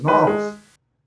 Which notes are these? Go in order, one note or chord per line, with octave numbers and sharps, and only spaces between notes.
D#3 B4
G#3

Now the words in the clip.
novos,